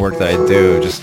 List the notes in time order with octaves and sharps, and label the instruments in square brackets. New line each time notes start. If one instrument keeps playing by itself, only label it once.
[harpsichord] E3
E3
F#4 A4
G2
B4
G2 F#4 A4
E3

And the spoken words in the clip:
work that I do, just